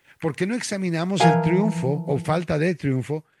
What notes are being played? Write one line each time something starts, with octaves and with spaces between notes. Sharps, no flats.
E3 F3 A#4 F5 G#5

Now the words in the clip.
¿por qué no examinamos el triunfo o falta de triunfo